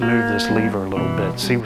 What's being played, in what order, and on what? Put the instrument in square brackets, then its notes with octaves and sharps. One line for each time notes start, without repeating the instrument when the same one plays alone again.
[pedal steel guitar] A#3 [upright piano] F#4
[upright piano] G3
[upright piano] B2 [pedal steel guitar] E3
[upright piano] G3